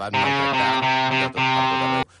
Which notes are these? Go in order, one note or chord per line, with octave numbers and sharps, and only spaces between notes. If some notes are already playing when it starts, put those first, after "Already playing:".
C3
C#3
C3
C3
C3
C3